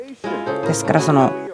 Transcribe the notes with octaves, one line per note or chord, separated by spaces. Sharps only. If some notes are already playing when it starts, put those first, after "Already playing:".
G#3 E4 F4
C#3 A4 C5
A2 A#3 A#4
A3
C#4 E4 F#4 G#4
B4 C#5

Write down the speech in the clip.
ですからその